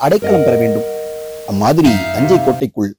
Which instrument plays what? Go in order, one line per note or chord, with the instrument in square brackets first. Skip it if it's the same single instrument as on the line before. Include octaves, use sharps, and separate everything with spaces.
[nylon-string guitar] A#4 D#5 F#5
[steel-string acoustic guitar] D#4 E5 F5
[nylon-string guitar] C3